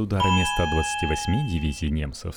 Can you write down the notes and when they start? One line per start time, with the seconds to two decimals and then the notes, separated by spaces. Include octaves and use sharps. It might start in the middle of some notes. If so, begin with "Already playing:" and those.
0.20 G#5 B5 E7 G7